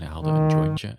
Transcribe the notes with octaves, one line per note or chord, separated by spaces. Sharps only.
D#3